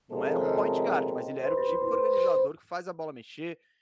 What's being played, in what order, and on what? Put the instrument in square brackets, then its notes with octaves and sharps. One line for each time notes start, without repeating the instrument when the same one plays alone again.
[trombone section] C3 D#3 F3 G#3 C#4 A4
B4 C5